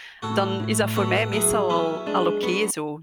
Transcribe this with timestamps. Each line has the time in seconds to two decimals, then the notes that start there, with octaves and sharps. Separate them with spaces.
0.22 A2 F#4 A4
0.60 A2
0.96 B3 F#4 A4
1.33 F#3 E4 G#4
1.70 B3 C#4 E4
2.06 G#3 D4
2.43 F#3 B3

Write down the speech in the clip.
dan is dat voor mij meestal al, al oké zo.